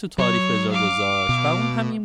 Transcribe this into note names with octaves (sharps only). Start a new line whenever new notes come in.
F#3 C#5
F5 D6
B2